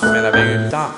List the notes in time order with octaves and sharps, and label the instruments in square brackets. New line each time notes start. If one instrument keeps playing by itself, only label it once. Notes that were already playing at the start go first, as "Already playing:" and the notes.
[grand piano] A3 F#6
A2 G6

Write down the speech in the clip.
comme il y en avait eu tant